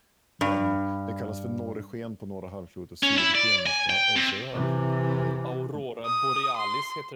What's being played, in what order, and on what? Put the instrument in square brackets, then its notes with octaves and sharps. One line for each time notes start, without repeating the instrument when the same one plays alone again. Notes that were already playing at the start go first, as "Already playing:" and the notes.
[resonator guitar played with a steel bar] G2
[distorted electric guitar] C#4
E4
D5
G#5
G5
C3
[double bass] C3 E3
[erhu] D#6
C6